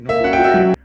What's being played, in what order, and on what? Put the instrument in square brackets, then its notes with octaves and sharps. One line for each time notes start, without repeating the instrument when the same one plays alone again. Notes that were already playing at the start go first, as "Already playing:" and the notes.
[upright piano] A#3 [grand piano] E5
[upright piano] C#4 [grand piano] F#5
[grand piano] G5
[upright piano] F#4
[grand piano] E5
[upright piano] F#3